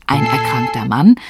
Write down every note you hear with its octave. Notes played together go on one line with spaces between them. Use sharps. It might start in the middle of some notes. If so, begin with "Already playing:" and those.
A#2 A4 G#5 E6 C7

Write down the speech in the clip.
Ein erkrankter Mann